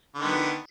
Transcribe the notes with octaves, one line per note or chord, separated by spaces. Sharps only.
D3 D#3 B3